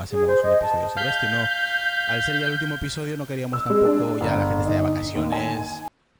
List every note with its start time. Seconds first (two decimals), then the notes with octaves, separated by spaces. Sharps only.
0.12 G#4
0.27 C5
0.43 D#5
0.62 A5
0.97 F5 F6 G6 B6
3.53 E6
3.70 G#3
3.86 D4
4.21 G1
4.66 D#4
5.15 D#2
5.32 G#5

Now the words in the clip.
hacemos un episodio sobre esto? Y no, al ser ya el último episodio no queríamos tampoco, ya la gente está de vacaciones,